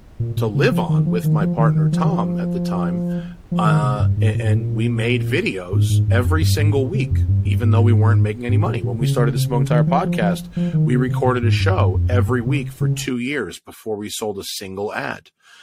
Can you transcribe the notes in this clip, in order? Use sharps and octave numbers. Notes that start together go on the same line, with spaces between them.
A#2
A#2
C#3
F3
D#3
F3
D#3
F3
D#3
D#3
F3
D#3
F3
F3
D#3
C3
G2
G#2
A#2
G#2
A#2
G#2
G#2
G2
F2
G2
G#2
A#2
C3
F2
G2
G2
G#2
G#2
A#2
A#2
C#3
C#3
C3
C#3
D#3
F3
F3
F3
F3
D#3
C#3
C3
A#2
G#2
G2
G2
F2
G2
A#2
C3
C#3